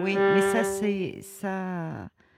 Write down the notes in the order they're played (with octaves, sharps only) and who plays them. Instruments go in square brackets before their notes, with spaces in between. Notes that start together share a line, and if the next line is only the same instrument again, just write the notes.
[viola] G3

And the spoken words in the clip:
Oui, mais ça c'est ça